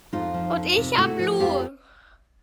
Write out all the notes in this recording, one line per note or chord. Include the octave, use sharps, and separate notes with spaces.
F2 D#4 F4
F3
F2
C3
A3 E4 F#4
F3
F2 F4 G4